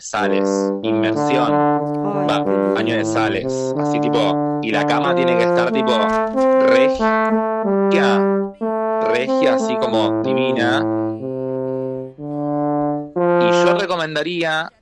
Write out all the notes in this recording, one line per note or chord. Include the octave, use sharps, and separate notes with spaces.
G2
A2
D3
D3
D3
D3
G2
A2
C3
D3
D3
F3
A3
C4
A3
A3
G3
A3
C4
A3
A2
C3
A2
C3
D3
F3